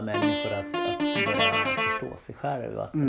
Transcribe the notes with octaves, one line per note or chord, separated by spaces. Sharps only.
F4
D4
F4
D4
G3
A3
C4
A3
A3
C4
A3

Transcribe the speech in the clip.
människor att, att börja förstå sig själv och att Mm.